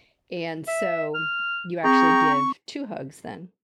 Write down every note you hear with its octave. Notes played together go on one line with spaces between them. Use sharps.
E5
F6
C4 G#4 G5 A#5 C#6